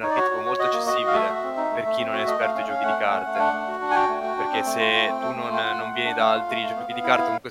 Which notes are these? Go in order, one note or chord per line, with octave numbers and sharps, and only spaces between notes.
D#4 C#5
D5
F#4 C#5
F#4
F#4
F#4 D#5
A#3
F#4 D#5
F#4
F5
A3 E5
F#4
C4
D#4
A3
A3
C4
F#4
A3 D#5
A3 F5
C#4 F5
C#4 F5
A3 F#5
C#4
A3
A3
F5
D4 F#5
A3
F#4
D4
G#5
F#4 G5
A3
F#4
D4
C4
A3
F4
A3
C4
A3
A3
F4
G5
F4 F#5
A3
A3
D4
A3 F5
F4
A3
A3
B3
B3
E4
B3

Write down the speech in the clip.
archetipo molto accessibile per chi non è esperto di giochi di carte, perché se tu non, non vieni da altri giochi di carte, comunque